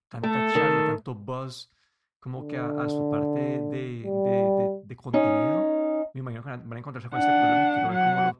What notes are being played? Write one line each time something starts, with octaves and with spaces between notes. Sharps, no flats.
A3 A4
D#3
D3
G3
C#4 D#4
D4 F#5
F#3 F#5